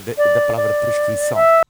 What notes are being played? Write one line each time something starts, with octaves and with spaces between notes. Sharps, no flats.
D5
D5
E5